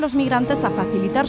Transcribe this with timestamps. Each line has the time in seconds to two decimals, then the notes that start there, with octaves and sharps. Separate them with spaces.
0.16 C3 D#3
0.47 E3 G#3 B3 D#4
0.77 A2
1.08 E3 G#3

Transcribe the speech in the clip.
los migrantes a facilitar